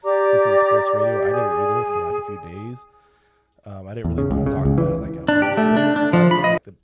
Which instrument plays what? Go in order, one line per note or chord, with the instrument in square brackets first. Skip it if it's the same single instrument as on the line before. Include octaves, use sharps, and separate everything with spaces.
[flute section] G4 D5 A#5 D6
G4 D5
G#4 G#5
[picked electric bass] E2
C#3
C#2
C#3
C#2
E3
[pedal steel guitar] D4
G4
A3
D4
D4
F3
B5
D#5